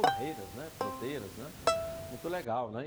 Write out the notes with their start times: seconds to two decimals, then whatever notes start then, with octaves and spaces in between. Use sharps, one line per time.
0.04 F#5 G5
0.81 C4
1.67 E5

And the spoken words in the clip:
barreiras, né? Fronteiras, né? Muito legal, né?